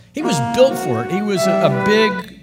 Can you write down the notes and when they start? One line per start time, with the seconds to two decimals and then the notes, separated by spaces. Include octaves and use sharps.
0.21 A#3
0.72 F#4
1.36 G3 E5
1.73 B4